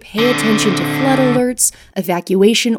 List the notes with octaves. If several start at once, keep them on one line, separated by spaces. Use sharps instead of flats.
D3 C4